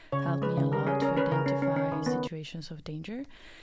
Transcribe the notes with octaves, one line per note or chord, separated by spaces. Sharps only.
C#3 C#5
C#3
G#3 B4
C#3
G3 A#4
C#4 G#4
C#4 A#4
C#4 B4
C#3 A#4
C#4
C#4
C#4
D#3
B3